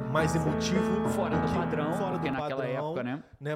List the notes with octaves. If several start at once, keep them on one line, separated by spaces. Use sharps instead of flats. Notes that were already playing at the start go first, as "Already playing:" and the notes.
Already playing: B1 A3
E2
A3
A3
E1
E2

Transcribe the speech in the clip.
Mais emotivo. Fora do padrão, fora porque do naquela padrão, época, né?